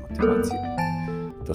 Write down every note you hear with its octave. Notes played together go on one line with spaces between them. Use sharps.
F#3 G3 A#3 B3 A4 A#4
F#5
E3 G#5 A5 A6 D7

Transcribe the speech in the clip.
motywacji. To